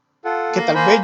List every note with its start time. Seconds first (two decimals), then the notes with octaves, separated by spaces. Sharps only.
0.25 F4 A4 F#5
0.54 A#3
0.75 A#3 C5 G#5 B5